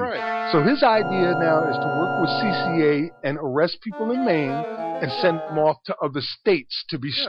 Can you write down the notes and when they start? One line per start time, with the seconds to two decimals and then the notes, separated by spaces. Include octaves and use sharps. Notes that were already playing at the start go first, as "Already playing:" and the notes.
0.15 A3 F5
0.93 A#2 C#3 B3 F6
3.92 D4
4.14 F4
4.35 B4
4.47 A#3
4.62 A3
4.77 E3
4.94 C4
5.09 G#4
5.30 D#3
5.46 G3